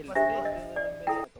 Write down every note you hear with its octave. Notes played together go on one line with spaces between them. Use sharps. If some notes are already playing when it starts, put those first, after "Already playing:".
D4 G4 C5 E5
D#5
D5
E4 A4 G5